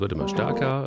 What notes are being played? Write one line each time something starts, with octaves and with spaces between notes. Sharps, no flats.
G3
F2
A#3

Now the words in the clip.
wird immer stärker,